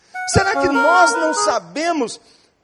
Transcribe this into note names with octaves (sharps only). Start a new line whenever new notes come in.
F#5
F5
C#4
A#4
B4
G#4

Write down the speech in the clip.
Será que nós não sabemos